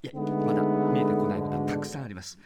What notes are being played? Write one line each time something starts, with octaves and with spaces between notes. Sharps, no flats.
D3 G#3 A3 B3 D#4
D2 G#2 B2 D3